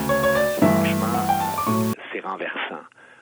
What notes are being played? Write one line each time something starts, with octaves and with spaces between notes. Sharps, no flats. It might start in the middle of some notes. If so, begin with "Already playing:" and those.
Already playing: D2 C#3 F#3 A3
C#5
C#5
D5
G2 E3 A3 E5
F#5
G5
A5
D6
A2 F#3 A3 C#6